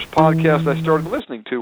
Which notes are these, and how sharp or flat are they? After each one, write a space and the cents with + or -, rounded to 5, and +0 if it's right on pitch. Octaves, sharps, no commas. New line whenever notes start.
E3 -30